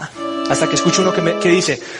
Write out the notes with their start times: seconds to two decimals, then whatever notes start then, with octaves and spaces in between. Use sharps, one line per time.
0.18 C#4 E4 D5
0.89 G#3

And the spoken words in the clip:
Hasta que escucho uno que, me, que dice